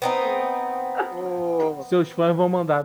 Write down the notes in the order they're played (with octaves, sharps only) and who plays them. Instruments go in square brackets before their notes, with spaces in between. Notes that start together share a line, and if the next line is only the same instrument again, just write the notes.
[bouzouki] B3 C4 D#4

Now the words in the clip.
Hum. O... Seus fãs vão mandar